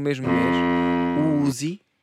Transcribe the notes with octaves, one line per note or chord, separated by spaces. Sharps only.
F2